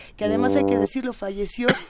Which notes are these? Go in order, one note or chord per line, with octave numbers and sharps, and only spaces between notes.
G2